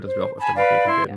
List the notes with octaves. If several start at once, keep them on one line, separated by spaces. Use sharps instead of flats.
C5
G#5 A5 B5
B4 D5 F5 B5
E4 C6